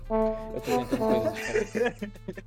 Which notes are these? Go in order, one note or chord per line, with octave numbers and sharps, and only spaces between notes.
A3
B3
A3